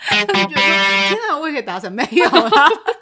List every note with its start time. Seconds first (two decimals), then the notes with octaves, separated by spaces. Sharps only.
0.12 G#3
0.35 G3
0.57 G3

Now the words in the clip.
就是觉得说，天啊，我也可以达成，没有啦，